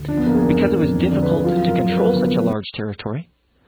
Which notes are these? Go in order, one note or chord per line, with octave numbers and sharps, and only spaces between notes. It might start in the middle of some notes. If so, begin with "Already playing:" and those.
Already playing: D2
F3 D4
B3
F2 A#3
G#4
F2 A#4
F2
F2
F2
D3 D5
B4
F2
G#4
F#3 F4
F4
F#2
A#4
F#2 A#4
A#4
F#3 B4
A#4
D3 B3
F#3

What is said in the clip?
Because it was difficult to control such a large territory,